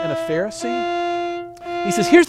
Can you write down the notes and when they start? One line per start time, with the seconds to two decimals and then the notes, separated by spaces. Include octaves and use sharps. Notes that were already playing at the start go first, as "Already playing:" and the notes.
Already playing: E4
0.62 F4
1.65 F4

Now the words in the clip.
and a Pharisee. He says, Here's